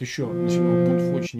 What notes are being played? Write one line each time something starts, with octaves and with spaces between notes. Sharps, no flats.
B2 F3